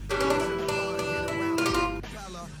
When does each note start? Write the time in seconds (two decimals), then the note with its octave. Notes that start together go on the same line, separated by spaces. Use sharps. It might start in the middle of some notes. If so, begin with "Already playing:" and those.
0.09 A2 E3 G3 C#4 D4
0.20 C#4
0.30 D4
0.40 E4
0.69 D4
0.99 D4
1.28 E4
1.58 F4
1.66 G4
1.74 F4